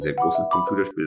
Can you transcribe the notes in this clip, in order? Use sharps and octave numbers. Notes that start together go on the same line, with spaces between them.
B4
F#5 B5 D6
E5
B5 D6
B4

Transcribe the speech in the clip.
sehr großes Computerspiel,